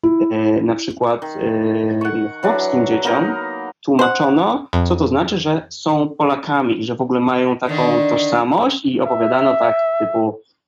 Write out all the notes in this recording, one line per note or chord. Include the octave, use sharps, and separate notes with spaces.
E4
D#3
F#5 C#6
E3 F#3 D4
A#3 B3 D#4 A#4
C5 F#5
F2
D3 D#3 D4
E5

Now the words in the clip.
e, na przykład e, chłopskim dzieciom tłumaczono, co to znaczy, że są Polakami i że w ogóle mają taką tożsamość i opowiadano tak typu